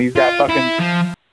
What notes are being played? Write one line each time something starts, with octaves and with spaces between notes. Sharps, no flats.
F4
E4
F3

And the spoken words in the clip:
He's got fucking